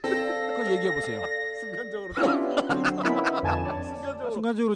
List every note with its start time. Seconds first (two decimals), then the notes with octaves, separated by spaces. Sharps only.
0.04 C4 A4 D5 F5 A#6
2.17 B3 C#4 D4 E4 F4 G4
2.69 D3 F#3 C4
3.03 B3 C#4 D#4 E4 A#4 B5
3.43 F2 D3 G#5 A5 E7
3.65 C#5 D5 A5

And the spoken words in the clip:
그거 얘기해 보세요. 순간적으로 또 순간적으로 순간적으로